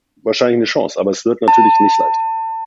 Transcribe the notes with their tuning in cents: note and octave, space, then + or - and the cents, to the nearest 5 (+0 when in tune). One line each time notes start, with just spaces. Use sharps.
A5 +30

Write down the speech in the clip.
wahrscheinlich eine Chance. Aber es wird natürlich nicht leicht.